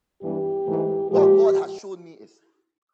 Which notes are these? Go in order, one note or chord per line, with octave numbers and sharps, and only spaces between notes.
G2 E3 G3 B3 G4
G#2 E3 A3
A#2 F3 G#3 G4